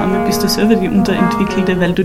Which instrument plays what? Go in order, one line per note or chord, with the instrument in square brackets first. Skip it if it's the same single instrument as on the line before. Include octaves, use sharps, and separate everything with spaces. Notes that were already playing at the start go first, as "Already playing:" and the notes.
Already playing: [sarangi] G#3
[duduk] A#3
B3
A#3
G#3
[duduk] G#3 [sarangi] A#3
[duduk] F#3 [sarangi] F#4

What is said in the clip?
einmal bist du selber die Unterentwickelte, weil du